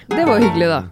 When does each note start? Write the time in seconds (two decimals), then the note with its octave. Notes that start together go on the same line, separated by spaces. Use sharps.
0.11 F#3 G#4
0.26 A4
0.42 A3 A#4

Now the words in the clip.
Det var jo hyggelig, da.